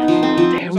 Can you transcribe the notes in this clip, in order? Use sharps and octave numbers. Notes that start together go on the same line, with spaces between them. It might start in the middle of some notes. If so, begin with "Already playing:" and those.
Already playing: B3 D#4
F3
C4
F3